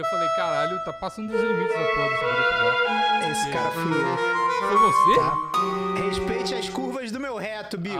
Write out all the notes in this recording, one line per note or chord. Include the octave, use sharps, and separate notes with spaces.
E5
A4 A#4
E5 C#6
B4 F5
A3 G#5
B4
E3
A#4
F3
A#4
C6
B4
G3
C#6
C6
D#3
F#3 G4 C#6 D#6